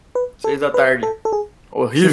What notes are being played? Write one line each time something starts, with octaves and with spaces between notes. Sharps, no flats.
B4
A4
B4
A4
A4
G#4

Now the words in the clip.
6 da tarde. Se Horrível.